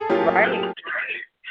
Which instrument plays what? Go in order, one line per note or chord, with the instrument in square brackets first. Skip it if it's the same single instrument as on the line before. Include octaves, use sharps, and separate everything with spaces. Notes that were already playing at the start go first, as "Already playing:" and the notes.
Already playing: [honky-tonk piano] G#4 A4
[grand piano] A2 F#3 A#3 C#4 F4 [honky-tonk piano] G4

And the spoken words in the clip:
Right.